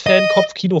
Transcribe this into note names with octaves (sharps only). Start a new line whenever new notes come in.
D#5